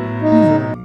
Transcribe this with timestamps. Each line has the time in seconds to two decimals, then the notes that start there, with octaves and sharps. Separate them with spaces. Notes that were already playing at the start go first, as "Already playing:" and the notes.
Already playing: A2 F#3 B3 E4
0.22 D#4